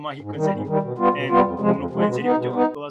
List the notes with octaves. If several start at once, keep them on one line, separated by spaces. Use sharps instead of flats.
G#2
D#3 G3
G#2
D#3 G3
B2
G3 B3 F4
B2
G3 B3 F4
F2
C3 F3 G#3
F2
C3 F3 G#3
B2
B3 D#4
B2
B3 D#4